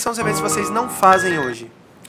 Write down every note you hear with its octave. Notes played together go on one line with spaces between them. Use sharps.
D#2 D#3 G3 C#6
D#6
G#6
A#6